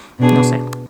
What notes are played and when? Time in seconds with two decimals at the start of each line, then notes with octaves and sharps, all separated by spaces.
0.19 B2 B3 D4 G#4